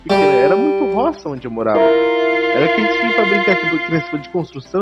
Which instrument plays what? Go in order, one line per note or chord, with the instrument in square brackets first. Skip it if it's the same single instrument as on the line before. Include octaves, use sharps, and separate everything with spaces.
[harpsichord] G3
[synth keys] E4 A#4 [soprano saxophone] F4